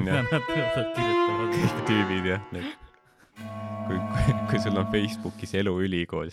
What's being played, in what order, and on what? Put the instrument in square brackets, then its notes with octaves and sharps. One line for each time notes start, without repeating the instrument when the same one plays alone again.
[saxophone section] B4
E4
F4
F3
D#2
B2
[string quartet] G#2 [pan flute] A3